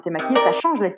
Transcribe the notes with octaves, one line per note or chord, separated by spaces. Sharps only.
C3 D#3
A#4 D5